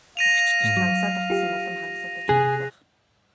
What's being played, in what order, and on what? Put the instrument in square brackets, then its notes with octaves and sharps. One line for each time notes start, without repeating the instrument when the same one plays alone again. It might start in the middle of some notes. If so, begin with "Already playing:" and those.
[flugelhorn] F5 [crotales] A#6 D#7 F7
[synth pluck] F#3
F4 G4
[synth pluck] C3 F#6 [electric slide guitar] G#4